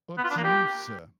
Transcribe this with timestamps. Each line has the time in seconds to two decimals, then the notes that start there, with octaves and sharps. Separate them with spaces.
0.18 B3
0.24 F4
0.31 D4
0.37 A#3
0.44 G4